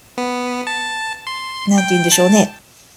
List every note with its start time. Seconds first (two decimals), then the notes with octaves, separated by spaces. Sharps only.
0.18 B3
0.67 A5
1.27 C6
1.78 G5
2.12 A5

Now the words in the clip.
何て言うんでしょうね